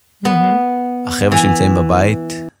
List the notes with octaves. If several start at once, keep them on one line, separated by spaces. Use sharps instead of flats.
B3
E3